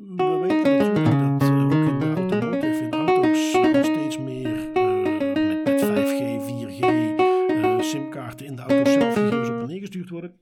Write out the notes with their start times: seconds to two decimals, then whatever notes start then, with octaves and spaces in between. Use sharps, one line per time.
0.19 F#4
0.50 D#4
0.65 C#4
0.80 G#3
0.96 D#3
1.06 A#2
1.11 C#3
1.41 C#3
1.72 D#3
1.86 C#3
2.01 D#3
2.17 F#3
2.32 G#3
2.42 A#3
2.53 C#4
2.63 D#4
2.93 D#4
3.08 F#4
3.23 D#4
3.54 F#4
3.64 D#4
3.74 C#4
3.84 D#4
4.45 D#4
4.76 F#4
5.06 D#4
5.20 C#4
5.36 D#4
5.67 C#4
5.82 G#3
5.96 C#4
6.83 F#4
6.88 D#4
7.19 F#4
7.49 D#4
7.64 F#4
7.79 D#4
8.70 C#4
8.86 C#4
9.01 A#3
9.16 G#3
9.32 A#3